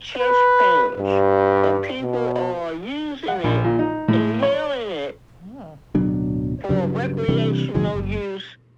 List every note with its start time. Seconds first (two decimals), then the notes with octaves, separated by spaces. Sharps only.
0.19 B4
0.99 G2
2.02 B2
3.28 F#5
3.44 A#1
3.64 A#2
3.79 D#4
4.08 A2
4.43 C#5
5.95 D1 B2 F#3 D4
6.69 G2 C#3 F#3
7.28 C3 E3 G3 D4
7.75 C2 A#2 D#3 F#3
7.94 F#1